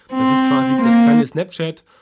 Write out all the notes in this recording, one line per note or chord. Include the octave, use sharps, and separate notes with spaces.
C4
A#3